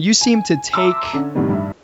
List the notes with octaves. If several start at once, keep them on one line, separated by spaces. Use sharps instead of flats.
G#5
E5 A5 A#5 C6 D6 E6
D3 C#4
A2 C3 D#3 G3 B3
G2 E5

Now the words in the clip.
You seem to take,